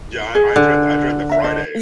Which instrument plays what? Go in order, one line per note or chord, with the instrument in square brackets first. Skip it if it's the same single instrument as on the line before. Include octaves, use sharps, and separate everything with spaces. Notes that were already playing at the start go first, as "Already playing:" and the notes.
[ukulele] G#4
[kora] D3
[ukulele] E5 A#5
D4 C5 D#5